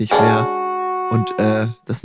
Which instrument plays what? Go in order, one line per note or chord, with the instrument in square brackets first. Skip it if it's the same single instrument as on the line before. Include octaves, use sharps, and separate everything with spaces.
[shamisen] G#3 C#4 D4 [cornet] F#4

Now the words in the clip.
nicht mehr. Und äh, das